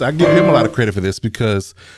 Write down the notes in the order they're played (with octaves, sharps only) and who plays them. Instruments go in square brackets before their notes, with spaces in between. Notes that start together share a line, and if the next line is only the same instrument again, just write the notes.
[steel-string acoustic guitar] D#3 E4 C5 D5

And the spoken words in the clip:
I give him a lot of credit for this because